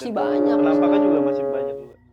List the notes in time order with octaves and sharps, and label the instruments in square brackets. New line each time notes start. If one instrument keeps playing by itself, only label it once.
[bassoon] C#3 [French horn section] D4